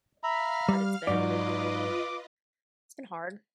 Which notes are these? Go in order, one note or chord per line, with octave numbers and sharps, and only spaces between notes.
E5 F5 A#5 B5 F6
G3
G#2 F#3 D#4 F4 B4 D5 D#5 D6